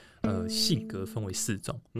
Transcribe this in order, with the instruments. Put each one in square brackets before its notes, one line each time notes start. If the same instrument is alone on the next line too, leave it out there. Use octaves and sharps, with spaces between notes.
[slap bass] A3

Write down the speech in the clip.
呃性格分为四种。